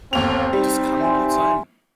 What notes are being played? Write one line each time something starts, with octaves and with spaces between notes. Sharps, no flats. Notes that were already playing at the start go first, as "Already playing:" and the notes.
G1 D#2 C4 F7
G3 D#4
E5 G#5 C6